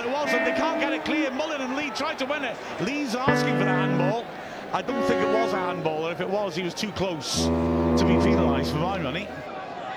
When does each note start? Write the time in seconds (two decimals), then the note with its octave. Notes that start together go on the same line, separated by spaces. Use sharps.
0.25 C4 D4 D#4 E5
3.28 D3 B3
4.89 C#4 F#4
7.36 E2 F4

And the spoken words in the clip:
It wasn't. They can't get it clear. Mullin and Lee tried to win it. Lee's asking for the handball. I don't think it was a handball. If it was, he was too close to be penalised for my money.